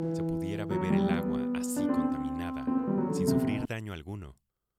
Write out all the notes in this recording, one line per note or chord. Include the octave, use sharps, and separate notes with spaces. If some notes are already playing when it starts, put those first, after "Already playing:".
Already playing: E3
F#3
G3
B3
D4
C4
C4
B3
G3
F#3
D3
C3
B2